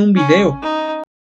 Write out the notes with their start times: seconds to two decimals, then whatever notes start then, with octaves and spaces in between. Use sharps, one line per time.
0.16 C#4
0.62 D#4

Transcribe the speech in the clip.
un video.